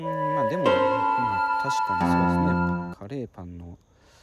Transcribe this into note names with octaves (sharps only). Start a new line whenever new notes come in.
C#5 D5 B5
C#4 A#4 C5 A5 B5 F6
F2